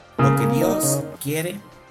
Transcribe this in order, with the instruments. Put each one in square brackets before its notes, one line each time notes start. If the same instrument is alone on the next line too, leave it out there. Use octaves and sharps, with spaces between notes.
[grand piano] C#3 [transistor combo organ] A#3
[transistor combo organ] A#3
D#4
C#3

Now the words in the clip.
lo que Dios quiere